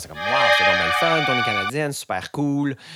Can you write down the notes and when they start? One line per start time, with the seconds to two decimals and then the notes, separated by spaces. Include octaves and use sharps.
0.12 D5 G#5 D#6 G6 A#6 C7
0.65 F#5 D6